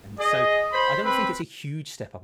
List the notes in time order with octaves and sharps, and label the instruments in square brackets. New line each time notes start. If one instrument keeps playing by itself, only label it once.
[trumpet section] G#4 D#5
C5 B5
C4 B4 B5